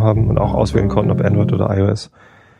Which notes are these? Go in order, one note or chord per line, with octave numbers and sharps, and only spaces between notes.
G1 F2 C3
C#2 C#3 G3
C#2 C#3 G3
C3 F3 G#3
C3 F3 G#3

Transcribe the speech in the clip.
haben und auch auswählen konnten, ob Android oder iOS.